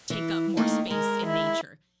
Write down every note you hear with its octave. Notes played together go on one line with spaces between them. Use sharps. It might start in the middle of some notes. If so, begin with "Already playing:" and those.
E3
D#3 A3 A#3 D#4
G#3 A#4
E4